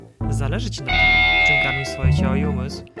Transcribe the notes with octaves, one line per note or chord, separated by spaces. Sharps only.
A1 A2
D#1 E5 F#5
E2 G2 D3
E2 F#3 A3